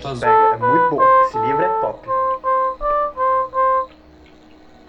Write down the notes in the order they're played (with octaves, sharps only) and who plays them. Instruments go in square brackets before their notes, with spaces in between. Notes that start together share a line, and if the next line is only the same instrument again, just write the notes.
[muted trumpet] A4
B4
C5
A4
C5
C5
D5
C5
C5